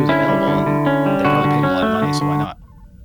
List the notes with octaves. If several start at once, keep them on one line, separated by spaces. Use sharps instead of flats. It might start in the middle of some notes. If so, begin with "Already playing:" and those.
Already playing: D3
C#4 E4
G3
D3
D3
C#4
G3
D3 F#4
D3
C#4
A3
D3
D3